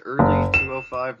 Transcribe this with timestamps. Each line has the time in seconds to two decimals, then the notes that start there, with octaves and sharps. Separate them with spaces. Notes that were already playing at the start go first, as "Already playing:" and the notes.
0.19 F#1
0.54 E7